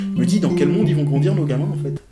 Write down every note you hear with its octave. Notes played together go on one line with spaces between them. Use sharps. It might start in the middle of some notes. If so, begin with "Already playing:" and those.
Already playing: G3
F3
F4
D3
D3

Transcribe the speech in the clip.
je me dis dans quel monde ils vont grandir nos gamins en fait?